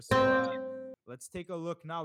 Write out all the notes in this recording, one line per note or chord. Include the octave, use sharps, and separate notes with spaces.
C4